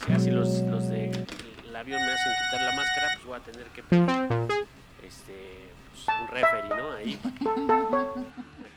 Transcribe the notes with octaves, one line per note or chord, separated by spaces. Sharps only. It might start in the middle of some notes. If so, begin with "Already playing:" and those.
B2 F#3 G#3
F#5 A#6
F3
C4
A#2
G#4
A5
E5
D#5
A4
A4
C#5